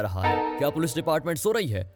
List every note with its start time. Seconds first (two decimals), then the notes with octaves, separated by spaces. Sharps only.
0.23 B3 D#4 A4 A#4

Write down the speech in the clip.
रहा है। क्या पुलिस डिपार्टमेंट सो रही है?